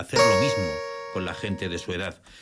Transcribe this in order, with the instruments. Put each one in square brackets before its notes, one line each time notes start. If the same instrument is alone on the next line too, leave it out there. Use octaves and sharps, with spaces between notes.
[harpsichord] A#4 C#5